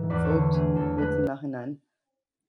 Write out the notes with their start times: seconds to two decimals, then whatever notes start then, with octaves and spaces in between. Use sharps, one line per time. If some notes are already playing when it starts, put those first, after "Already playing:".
Already playing: G#2 E3 E4
0.10 E2 B4 D5
0.25 A4 C#5
0.32 D3
0.54 A3 G#4
0.76 E2 A4
0.98 G#3 G#4 B4